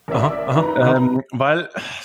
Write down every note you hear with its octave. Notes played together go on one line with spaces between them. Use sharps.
A1 A#4 C#5 D5 E5
D#4 B4 A#5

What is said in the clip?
aha, aha, aha. Ähm, weil